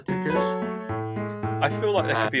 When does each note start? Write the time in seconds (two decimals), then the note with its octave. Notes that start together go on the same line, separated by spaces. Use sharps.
0.08 F#3
0.30 B4
0.35 F#3 A4 C#5
0.62 A3
0.89 A2
1.16 G#3
1.43 A2
1.70 G#3
1.98 A2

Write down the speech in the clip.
pickers. I feel like there could be